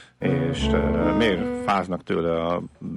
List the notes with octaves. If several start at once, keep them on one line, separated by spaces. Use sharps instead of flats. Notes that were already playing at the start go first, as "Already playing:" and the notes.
C#3 B3
C#2 A3
D#4
B3